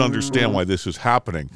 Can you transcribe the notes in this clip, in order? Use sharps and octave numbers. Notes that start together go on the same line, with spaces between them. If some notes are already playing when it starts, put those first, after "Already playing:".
Already playing: C#3
C3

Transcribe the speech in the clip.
understand why this is happening.